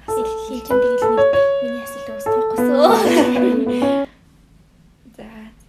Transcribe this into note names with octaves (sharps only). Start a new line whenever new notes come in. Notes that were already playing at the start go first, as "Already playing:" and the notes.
A4
B4
A4
C#5
C#5
A4
B3
A3
B3
B3
B3
A3
B3
C#4